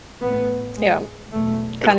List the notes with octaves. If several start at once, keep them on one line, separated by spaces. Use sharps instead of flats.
A1 A2 B3
G#3
F#1 E2 B2 A3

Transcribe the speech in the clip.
Ja, kann